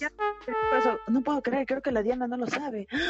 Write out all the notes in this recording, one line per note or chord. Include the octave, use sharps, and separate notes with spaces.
G#4
A4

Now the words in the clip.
ya- eso, no puedo creer, creo que la Diana no lo sabe.